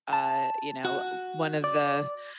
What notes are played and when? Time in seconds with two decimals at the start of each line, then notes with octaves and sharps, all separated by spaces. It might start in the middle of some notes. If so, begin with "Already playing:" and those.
0.13 A5
0.85 F#4
1.64 D5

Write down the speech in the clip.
Uh, you know one of the